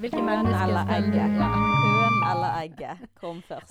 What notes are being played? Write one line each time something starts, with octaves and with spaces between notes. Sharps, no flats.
D#4 F4
G2 A3 D4 F#4
G#3 A3
A1 D4 E5 A#5 D6
A#2 C#3
G#5